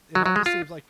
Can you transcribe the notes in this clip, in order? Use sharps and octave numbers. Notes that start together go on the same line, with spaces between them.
F#3
F#3
G#3
F4